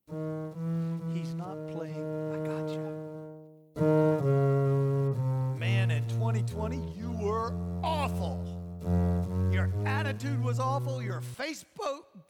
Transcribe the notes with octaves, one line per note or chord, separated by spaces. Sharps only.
D#3
E3
E3
D#3
D#3
D#3
C#3
C3
A#2
A#2
E2
F2
F2
F2
F#2
G#2
A#2
B2